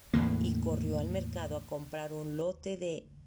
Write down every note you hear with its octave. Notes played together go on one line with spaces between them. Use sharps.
E2 A2 D3 A#3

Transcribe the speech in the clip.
y corrió al mercado a comprar un lote de